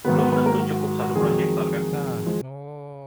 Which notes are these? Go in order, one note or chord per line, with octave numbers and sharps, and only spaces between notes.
G#2 D#3 F#3 B3 B4
B3 B4
B3 B4
A#3 A#4
F#4
F#4
F#4
F#4
F2 D#3 F#3 G#3 G#4
F3 G#3